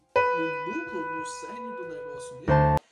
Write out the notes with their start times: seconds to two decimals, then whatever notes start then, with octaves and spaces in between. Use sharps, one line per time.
0.16 B4
2.48 D2 C5 A5